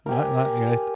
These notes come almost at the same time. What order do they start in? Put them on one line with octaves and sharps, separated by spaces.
A#4 G4 G#5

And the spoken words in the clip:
Nei, nei, greit.